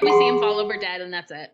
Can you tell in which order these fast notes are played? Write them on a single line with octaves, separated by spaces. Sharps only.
G#4 F#5 C6